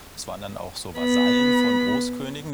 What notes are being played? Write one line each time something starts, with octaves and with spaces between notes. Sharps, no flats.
B3 B5